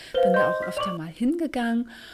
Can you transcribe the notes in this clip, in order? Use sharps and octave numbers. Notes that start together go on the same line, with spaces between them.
B4 C5 F5 G7
D#5 C6 G6
F6 B6
D5 C#6 D6 F7 F#7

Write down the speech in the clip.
bin da auch öfter mal hingegangen